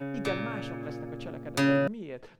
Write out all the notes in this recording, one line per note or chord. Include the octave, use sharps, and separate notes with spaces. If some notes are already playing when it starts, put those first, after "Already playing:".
Already playing: C#3
A#2
C#3